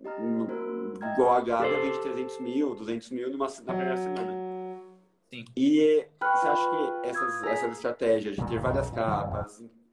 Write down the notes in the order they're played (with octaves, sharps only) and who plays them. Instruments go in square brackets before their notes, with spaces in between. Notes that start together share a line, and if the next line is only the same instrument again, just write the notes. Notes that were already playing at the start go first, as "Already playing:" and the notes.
[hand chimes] G4 D#5 A#5 F6
A#3 F#4 A#4 C5
D#5 E5 G5 A#5 F6 G#6
[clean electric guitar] G4 A4 C5
[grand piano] F#3
[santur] B4 C#6 [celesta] G5 F6 F#6
[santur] F4 B4
[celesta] D#6 E6 G#6
[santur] G#4 A#5 [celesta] E6 B6
[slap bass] G2 A#2 C#3 F#3
G1 G2 A#2
B1 F#2
A#2
G2 D3 F#3
A#1 F2 A2